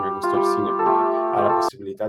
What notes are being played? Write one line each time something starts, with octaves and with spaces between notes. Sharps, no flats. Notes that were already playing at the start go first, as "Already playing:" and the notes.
Already playing: G3 G4
F4
G3 F4 G4
A4
A3 F4 G4
A3 F4 G4
A4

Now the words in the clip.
me gustó el cine, porque hay la posibilidad